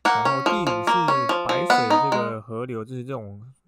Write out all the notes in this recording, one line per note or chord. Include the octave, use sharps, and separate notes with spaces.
A#3 F#5
C#4
F3
F3
A#3
C#4
F3
F3
B3 F#5
D#4
G#3